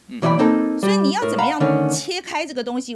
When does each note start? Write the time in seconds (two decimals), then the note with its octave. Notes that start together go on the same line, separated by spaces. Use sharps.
0.22 B1 E3 D5 D#5 G5 B5
0.39 A#3 C4 D#4 A4
0.83 G3
1.22 A2 A#4
1.38 F5 F#5 A#5 B5
1.60 D3 D#3 A3 C#4